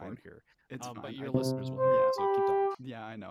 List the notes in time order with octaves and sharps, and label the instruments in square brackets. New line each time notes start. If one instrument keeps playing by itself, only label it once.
[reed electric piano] C3
[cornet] C5
[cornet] G4 [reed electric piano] B5